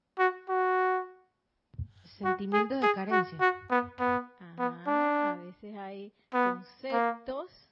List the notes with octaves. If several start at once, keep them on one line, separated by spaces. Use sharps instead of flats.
F#4
F#4
F#4
G#4
G#4
F#4
F#4
B3
B3
B3
D4
B3
A#3